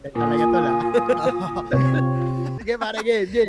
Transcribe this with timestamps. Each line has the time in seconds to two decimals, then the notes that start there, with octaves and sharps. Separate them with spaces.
0.15 A#2 F4 G#5 D#6
1.73 C3 C4 F4 C#5